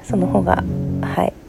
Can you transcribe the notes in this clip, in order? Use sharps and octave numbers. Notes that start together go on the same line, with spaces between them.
B2
C#4
E2
F#2
C#3
F#2